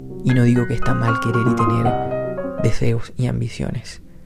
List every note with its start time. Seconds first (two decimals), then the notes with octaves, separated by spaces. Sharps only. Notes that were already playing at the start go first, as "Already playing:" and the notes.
Already playing: C2
0.10 F#3
0.29 C4 G#6 C7
0.49 F#3
0.56 F#6 A#6
0.69 F#3
0.82 D#6 F#6
0.89 C4
1.07 C4 C#6 F6
1.28 F#3
1.34 C#6 F6
1.46 A#2
1.59 C6 D#6
1.67 A#2
1.85 C2 D#5 F#5
2.05 C2
2.11 D#5
2.24 F#3
2.37 C#5
2.44 C4
2.58 D#5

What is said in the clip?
Y no digo que está mal querer y tener deseos y ambiciones.